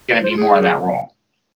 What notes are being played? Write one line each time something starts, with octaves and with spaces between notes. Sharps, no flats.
C5
F4
G#4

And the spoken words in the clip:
Going to be more of that role.